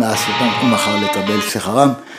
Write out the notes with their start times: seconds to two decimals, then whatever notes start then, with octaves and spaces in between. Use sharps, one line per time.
0.14 A#2 G#3
0.61 D4
1.27 G#3